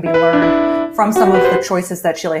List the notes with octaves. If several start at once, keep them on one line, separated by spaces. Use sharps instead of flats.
E4
B4
D4
E4
F#4
G4
B4
C5